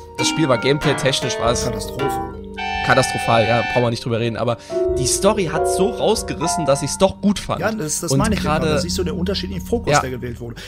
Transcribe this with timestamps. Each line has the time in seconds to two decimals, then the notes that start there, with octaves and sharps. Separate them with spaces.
0.19 C4 D#4 A#4 D7
0.53 G3 F6 C#7
0.82 A#2 D3 E3 D#5
1.22 A3
1.63 A#4
1.99 B2 E4 G4
2.57 F#5 G5 A5
4.70 F4 F#4 E5
5.54 F#4 B4 C#5 F5
6.41 F5 A5 B5
8.21 E2 F#3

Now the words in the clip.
Das Spiel war gameplay-technisch war es. Katastrophe. Katastrophal, ja, brauchen wir nicht drüber reden, aber die Story hat so rausgerissen, dass ich es doch gut fand. Ja, das, das meine ich gerade. Da siehst du den unterschiedlichen Fokus, ja, der gewählt wurde.